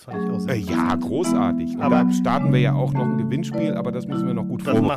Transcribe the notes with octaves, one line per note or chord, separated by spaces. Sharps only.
F#3 A3 C#4 G#4
E3 B3 E4
E3 G#3 B3 E4
F#3 B3 F#4
C#3 G#3 D4
E3 A3 C#4 F#4 A4
F#3 A3 E4 B4 D5
D3 F#3 A3 E4
G#3 B3 D4